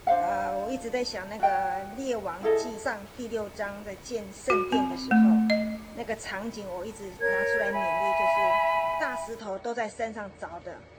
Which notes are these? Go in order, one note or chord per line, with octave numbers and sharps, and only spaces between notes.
D4 C5 F5 F#5
F#4 G5
E4 G#4 A4 D#5
F#4
C4
A3
D#5
A#4 C#5 G#6
E5 G#5 B5